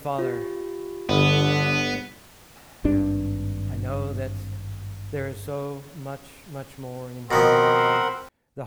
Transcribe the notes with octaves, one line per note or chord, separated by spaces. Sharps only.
F4 G4
G1 D3 B3
G#1 G2 D4
B2 D#3 F3 C4 A#4 F#5 B5